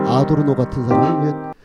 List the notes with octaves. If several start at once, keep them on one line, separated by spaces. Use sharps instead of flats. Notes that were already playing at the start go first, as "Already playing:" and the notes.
Already playing: D#3 G3 C4
D#3 C4 G4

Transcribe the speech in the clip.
아도르노 같은 사람은